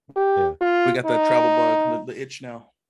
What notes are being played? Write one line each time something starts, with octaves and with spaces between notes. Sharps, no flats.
G4
F4
D#4